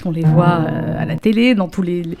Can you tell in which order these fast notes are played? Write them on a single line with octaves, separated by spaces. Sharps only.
D#3 A#3 B2 E3